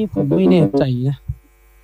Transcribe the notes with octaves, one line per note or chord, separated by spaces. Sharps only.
G2
E2
F2
G2
C#3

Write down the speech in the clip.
ผมไม่แน่ใจนะ